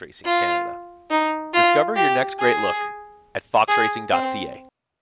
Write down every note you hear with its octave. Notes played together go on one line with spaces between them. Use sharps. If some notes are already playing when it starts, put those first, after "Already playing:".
F4
D#4
F4
G4
G#4
G#4
C4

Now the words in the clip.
Racing Canada. Discover your next great look at foxracing.ca.